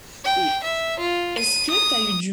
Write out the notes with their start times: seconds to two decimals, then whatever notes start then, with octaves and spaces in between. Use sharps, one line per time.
0.25 G5
0.64 E5
0.99 F4
1.39 D#7
1.71 D#6